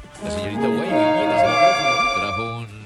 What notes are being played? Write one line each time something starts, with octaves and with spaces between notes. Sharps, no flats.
G#3
A#3 G#4
D#4 C#5 F5
D6